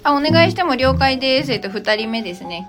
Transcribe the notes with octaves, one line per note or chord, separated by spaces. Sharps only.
A2 F#3 B3 E4
E2 C#3 E3
C#3 E3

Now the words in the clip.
あ、お願いしても了解です。えっと、二人目ですね。